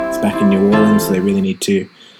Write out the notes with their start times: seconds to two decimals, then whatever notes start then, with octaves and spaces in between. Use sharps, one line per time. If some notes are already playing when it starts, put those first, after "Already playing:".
Already playing: G3 C4 E4
0.31 G3 C4 E4
0.72 E3 G3 C4 F4 A4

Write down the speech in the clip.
It's back in New Orleans, so they really need to